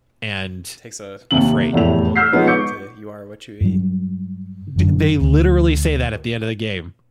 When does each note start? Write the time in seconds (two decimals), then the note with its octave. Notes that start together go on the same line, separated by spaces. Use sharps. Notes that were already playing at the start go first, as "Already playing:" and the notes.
1.31 D#2 C3 F#7
1.73 F1 E2 A2 A3 F7
2.16 E6 F6 G6 B6 C7
2.32 F3 G#3 B3 D#4 C#5
2.47 C#6 D6 G6 C#7
3.61 G2 F#3
4.76 F#1 F#2 D3
5.20 D2